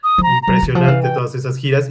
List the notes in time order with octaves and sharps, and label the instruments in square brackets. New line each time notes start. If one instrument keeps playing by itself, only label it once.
[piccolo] D#6
[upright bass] F3 [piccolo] A#5
[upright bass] F#3 [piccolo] A#5
[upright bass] E3
F3
[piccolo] F5
[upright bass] E3
[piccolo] G5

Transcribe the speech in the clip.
impresionante todas esas giras.